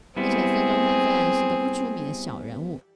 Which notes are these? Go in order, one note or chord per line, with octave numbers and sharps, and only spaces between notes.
G3 B3 C4 E4 G#4